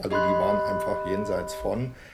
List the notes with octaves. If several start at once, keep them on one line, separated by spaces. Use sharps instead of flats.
G4 D#5 B5 C6 F#6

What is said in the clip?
Also die waren einfach jenseits von.